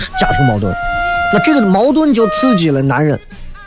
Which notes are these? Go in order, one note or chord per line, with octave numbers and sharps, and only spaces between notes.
F#5
F5
D#5